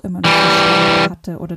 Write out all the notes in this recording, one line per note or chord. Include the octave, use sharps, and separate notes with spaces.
E3 G3